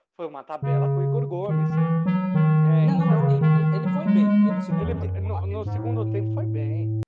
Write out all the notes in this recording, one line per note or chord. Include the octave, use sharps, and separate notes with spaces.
C#3
D#3
D#3
E3
F#3
D#3
F#3
E3
D#3
C#3
D#3
D#3
F#3
G#3
G#3
F#3
E3
E2
F#2
G#2
A2